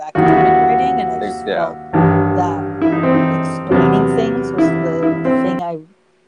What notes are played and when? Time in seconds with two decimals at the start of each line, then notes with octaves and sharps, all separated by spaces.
0.15 D#2 D#3 G3 F#4
0.26 E4
0.37 F#4
1.93 A1 G2 D#3
2.81 E4
2.92 D#4
3.03 C4
3.14 D#4
3.70 E2 C3 F#3
4.58 E4
5.03 E4
5.25 C4